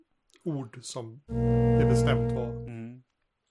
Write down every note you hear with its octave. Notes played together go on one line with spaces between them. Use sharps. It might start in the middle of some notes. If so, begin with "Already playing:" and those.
B1 A#3